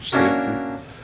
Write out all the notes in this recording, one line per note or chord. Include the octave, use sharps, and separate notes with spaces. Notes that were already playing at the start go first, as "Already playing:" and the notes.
A#3 C#4 D4 E4 F#4 A#4